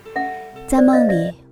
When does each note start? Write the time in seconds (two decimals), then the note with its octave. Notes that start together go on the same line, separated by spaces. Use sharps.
0.16 E5 F#5
0.78 C5 D5
0.93 D#5 F5
1.09 D5 E5